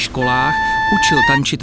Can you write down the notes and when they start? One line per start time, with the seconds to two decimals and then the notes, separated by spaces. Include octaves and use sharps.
0.22 A5
1.16 A5
1.23 A#5